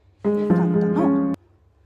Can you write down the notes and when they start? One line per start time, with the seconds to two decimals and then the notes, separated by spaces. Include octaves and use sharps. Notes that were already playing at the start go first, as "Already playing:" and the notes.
0.24 G#3
0.50 F3
0.74 G#3
0.99 C#4